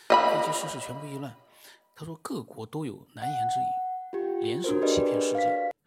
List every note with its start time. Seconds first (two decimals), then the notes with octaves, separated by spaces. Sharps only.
0.10 D#5 E5 B5
3.22 F#5
4.13 F4 G4
4.64 D4 F#4 A#4 C5
4.81 D4 G4 G#4 B4 D5 D#5
5.35 F5 B6